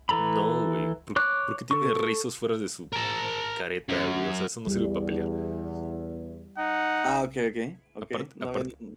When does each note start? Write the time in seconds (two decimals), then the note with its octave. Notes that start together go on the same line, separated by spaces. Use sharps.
0.09 E3 A4 A#5 B5
1.16 C#5 D6 F#6
1.71 A4 C#6
2.93 A#4 A5
3.89 F#2
4.67 E2 G3
6.58 D#4 F#5